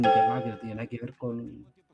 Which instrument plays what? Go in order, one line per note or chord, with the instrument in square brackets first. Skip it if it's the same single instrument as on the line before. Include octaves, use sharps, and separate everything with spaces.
[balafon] A4 C5 G5